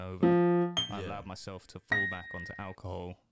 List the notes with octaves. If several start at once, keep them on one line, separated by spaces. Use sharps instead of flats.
F3
G7
A#6